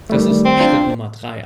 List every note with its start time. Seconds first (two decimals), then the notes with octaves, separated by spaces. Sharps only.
0.10 D#3 G3 A3
0.45 C4
0.60 D4 F4 C5